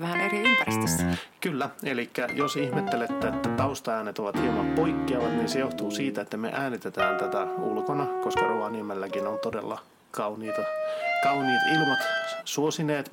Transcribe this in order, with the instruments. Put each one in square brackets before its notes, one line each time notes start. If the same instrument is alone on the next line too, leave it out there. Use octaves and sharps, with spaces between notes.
[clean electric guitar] F4
C5
A2
E2
F2
[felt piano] C7
D6
B4
G3
F5
C#4
C2
C#4
A#2
A1
[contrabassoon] G1 [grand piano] D#2 D#3 F4
[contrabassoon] C#3
[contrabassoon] E2 [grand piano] D#3 E3 A#3
[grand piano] E4
[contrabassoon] G#2
[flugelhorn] F#4 [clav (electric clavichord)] D#5 F5
[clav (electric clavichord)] A#4
[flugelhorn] C#5
[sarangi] D#5
F5
[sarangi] G5 [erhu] G6
[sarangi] E5